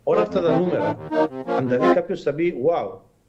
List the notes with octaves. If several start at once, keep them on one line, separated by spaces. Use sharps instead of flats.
D3 F3 G#3
F2
C3 E3 A3 C4
A2
E3 A3 D4
D#2
D#3 F#3 A#3 D#4
C3
F3 A#3 C#4
B2
G#3 C4 F4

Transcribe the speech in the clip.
Όλα αυτά τα νούμερα, αν τα δει κάποιος, θα πει Wow,